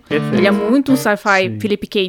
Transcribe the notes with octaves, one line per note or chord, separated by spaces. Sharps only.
D3 A3
G#3 A#3 E4
C#3 D4 A#4